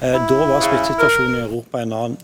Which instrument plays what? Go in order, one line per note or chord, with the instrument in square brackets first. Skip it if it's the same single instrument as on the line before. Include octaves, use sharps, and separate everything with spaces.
[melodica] E4
[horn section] C#3
A#4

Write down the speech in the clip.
Da var smittesituasjonen i Europa en annen.